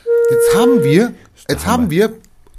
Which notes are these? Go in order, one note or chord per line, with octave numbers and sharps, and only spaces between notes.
A#4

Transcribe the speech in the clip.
Jetzt haben wir, jetzt haben wir,